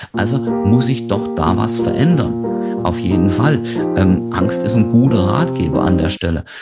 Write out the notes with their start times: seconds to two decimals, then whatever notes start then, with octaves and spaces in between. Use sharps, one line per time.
0.14 A#2
0.47 A#3 G4
0.80 A#2
1.13 A#3 G4
1.46 A#2
1.79 G3 A#3 F4
2.11 A#2
2.44 G3 A#3 F4
2.77 A#2
3.10 F3 D#4 G4
3.42 A#2
3.75 F3 D#4 G4
4.09 A#2
4.41 F3 C4
4.73 A#2
5.07 F3 C4
5.39 C3
5.72 G3 C4 D#4 G4